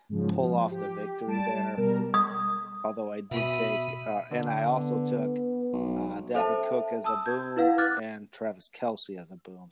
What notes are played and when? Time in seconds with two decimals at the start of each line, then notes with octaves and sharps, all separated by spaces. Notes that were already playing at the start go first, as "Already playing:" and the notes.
0.09 G#2 C#3 F3
0.39 F3
0.71 G4
1.27 G3 A5 D7 E7
1.77 B2 G3 A#4
2.14 D#6
3.31 B2 E5 B5 D#6
4.31 D3
4.69 B3
5.73 B1
6.35 A4 C5 E5 G5 A5
7.04 A5 D#6 E6
7.26 G6 G#6
7.57 E4 B4 F5 F#5
7.78 D6 F6 F#6 G#6 A6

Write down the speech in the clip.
pull off the victory there. Although I did take, uh, and I also took uh, Dalvin Cook as a boom and Travis Kelce as a boom.